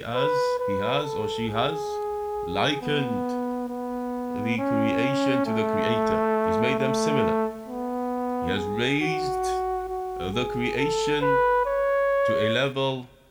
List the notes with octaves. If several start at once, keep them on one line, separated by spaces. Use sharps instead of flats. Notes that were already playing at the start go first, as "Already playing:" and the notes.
B4
B4
A4
G#4
B3
B3
C#4
A3
A3
B3
G#4
F#4
F#4
G#4
A4
B4
C#5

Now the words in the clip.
has, he has or she has likened the creation to the creator. He's made them similar. He has raised uh, the creation to a level